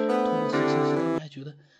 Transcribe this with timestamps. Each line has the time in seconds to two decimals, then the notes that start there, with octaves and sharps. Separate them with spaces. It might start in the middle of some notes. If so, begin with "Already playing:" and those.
Already playing: A3 D4 A4 C5
0.09 B3
0.53 D3 C4 E4 G4
0.96 E3